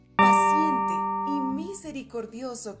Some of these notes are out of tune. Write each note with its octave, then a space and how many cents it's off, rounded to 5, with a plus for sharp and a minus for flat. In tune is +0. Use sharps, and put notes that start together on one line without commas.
G3 +0 A#5 -25 D6 +0